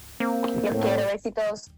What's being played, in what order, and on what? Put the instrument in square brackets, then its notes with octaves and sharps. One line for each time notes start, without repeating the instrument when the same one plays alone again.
[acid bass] A#3 [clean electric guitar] C4
[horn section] A2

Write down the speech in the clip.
Los quiero, besitos.